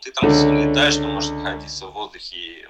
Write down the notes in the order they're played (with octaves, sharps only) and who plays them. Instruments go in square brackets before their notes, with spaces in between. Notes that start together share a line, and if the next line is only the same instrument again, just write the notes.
[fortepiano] C#2 D3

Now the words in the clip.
Ты там действительно летаешь, ты можешь находиться в воздухе.